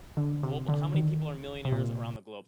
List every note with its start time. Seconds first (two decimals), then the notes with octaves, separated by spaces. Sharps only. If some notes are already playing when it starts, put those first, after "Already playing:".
0.17 D3
0.43 C3
0.69 D3
0.95 D#3
1.65 C3
1.72 A#2